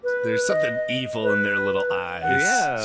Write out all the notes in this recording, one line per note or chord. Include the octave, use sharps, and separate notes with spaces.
B4
D#5
B4
F#5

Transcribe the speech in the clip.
There's something evil in their little eyes. Yeah.